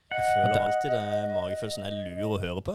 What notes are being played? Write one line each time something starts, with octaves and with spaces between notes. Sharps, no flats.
D#5 F#5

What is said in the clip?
Jeg føler det- alltid det magefølelsen er lur å høre på.